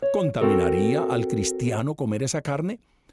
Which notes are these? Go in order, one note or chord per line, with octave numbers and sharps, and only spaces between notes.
C#5
C4 F#4 A4 A#4